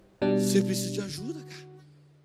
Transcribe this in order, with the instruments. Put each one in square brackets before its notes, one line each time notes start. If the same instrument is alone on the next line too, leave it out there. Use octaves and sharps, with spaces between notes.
[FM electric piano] B2 G3 D4